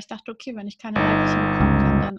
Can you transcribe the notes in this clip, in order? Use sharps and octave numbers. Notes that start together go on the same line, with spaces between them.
G1 D#4
C#2